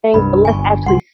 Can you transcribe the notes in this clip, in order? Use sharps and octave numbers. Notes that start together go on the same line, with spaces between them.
C2 G2 B5
G1 G#5 A5 C#6
C2 F#5 C6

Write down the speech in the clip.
things, but let's actually